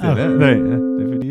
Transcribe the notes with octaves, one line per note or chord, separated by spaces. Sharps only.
C4 A4 C5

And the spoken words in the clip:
Oh. in, hè? Nee, eh, even die